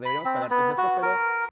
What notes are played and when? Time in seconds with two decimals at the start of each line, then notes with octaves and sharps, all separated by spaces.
0.05 B5
0.25 C4
0.50 B3
0.78 F#4
1.02 A#4